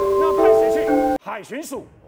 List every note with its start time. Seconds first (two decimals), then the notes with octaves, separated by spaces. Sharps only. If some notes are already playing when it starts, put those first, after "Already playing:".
Already playing: G4 D5 C6
0.37 E4 A4 E5 G5
0.87 D4 C5 G5